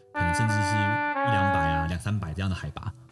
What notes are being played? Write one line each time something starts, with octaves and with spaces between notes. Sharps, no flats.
D4
D4
C#4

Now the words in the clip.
可能甚至是一两百啊、两三百这样的海拔，